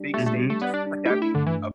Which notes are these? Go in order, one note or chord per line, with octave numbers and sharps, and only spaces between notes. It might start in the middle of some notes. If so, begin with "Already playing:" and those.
Already playing: G3 D4 G4 D5
A3 G4
A3
G3
A3
B3 D5
D4
D4
E4
A3 G4
E4
G2 D3
E3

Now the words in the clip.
big Mhm. stage. I feel like that'd be a